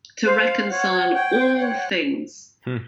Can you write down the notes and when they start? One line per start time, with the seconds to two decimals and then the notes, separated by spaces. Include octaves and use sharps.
0.25 C5 F5
0.70 C#5 F#5
1.14 C#5 G5
1.37 C5
1.59 C#5 F#5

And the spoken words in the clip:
to reconcile all things Hmm.